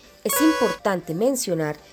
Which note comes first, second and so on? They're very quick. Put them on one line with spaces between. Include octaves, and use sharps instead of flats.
C#6 C#5 B4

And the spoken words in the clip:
es importante mencionar